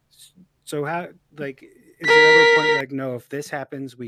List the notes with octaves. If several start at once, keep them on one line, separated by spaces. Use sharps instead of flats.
A#4 B6